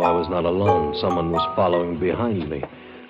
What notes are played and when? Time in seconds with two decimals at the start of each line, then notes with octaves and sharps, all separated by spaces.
0.02 E5 G5 A5 B5 E6
0.66 A4 C5 C#5 G#5 C#6
1.10 G5 C#6 D6
1.34 E5 F#5 A#5 D#6
1.73 F4